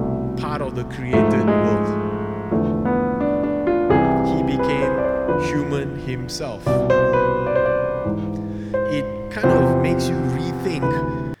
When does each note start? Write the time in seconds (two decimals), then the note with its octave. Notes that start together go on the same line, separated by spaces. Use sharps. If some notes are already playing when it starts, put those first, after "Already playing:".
Already playing: C2 B2 A3
1.13 G#2 F3 A3
1.48 G#3
2.51 E2 D3 F3 A3
2.85 B3
3.20 D4
3.43 D4
3.67 F4
3.89 C2 C3 E3 G#4
4.59 B4
4.82 C5
4.98 D5
5.05 C5
5.28 E2 D3 F3 B4
6.66 C2 B2 D5
6.90 C5
7.13 B4
7.46 D5
7.55 C5
7.66 D5
8.04 G#2 E3
8.74 C5
9.43 E2 C3 F3 C5
10.82 D2 C3 E3 B4